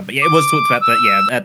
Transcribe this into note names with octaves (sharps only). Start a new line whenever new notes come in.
D6
E6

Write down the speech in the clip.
time. But yeah, it was talked about that. Yeah, at